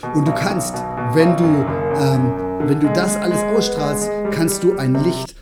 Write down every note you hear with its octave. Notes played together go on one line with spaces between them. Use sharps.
B2
B1
B1
B2
B2
B1
F#2
F#1
F#2
F#2
F#2
D3
G#3
G#3
G#3
B3
G#3
G#3
G3
G3
G3
C3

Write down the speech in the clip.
Und du kannst, wenn du, ähm, wenn du das alles ausstrahlst, kannst du ein Licht